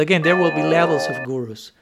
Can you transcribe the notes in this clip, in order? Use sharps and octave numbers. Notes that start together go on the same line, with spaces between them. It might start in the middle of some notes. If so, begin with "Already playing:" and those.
D#2 D6 A6 D#7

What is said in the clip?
Again, there will be levels of gurus.